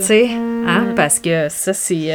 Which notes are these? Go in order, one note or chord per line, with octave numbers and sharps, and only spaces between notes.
A#3